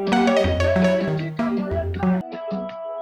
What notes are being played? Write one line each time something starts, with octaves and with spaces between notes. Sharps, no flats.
A#3 F#5
C#5
D#5
F2
C#5
F#3
C#5
D#3
A#3
F2
F#3